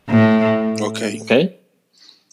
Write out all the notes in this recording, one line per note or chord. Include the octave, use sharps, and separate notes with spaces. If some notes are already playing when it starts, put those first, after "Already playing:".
A2